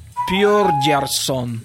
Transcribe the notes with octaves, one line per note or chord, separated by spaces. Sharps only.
B5
A#5
G5
F#6
G#5